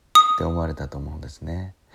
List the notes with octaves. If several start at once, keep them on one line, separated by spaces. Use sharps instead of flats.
D#6